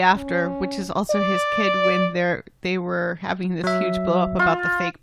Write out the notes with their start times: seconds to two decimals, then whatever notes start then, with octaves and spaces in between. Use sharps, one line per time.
0.15 C#4
1.11 D5
3.64 F#3 E5
4.39 F4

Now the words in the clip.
after, which is also his kid when they're they were having this huge blow up about the fake